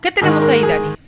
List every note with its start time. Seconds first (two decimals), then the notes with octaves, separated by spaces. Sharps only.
0.21 G#2 D#3 G#3 G#4
0.42 A#4
0.63 G#4